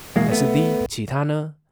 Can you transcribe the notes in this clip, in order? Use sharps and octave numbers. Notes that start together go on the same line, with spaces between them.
E2 B2 G#3 A#3
A3 B3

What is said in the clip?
还是 D 其他呢？